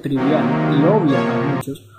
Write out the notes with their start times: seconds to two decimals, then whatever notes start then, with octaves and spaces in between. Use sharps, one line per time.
0.15 C3 D#3 F#3 A#3
1.07 C3 F3 A#3 C#5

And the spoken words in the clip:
trivial y obvia para muchos,